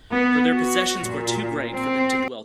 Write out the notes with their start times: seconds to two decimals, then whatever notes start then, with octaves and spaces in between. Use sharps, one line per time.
0.11 B3
0.51 F#4
1.07 A#2
1.74 C4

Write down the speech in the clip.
for their possessions were too great for them to dwell